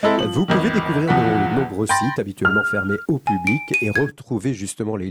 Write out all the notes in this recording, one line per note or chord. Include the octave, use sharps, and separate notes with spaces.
G#3 C4 E4 A4
F3 F#7
G#1 E2 D#3
E1 E2 F3 F#5 B6
G5 B5 C6 A6 A#6
F6
G#5
D7
D#7
G#6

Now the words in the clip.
euh, vous pouvez découvrir de nombreux sites habituellement fermés au public et retrouver justement les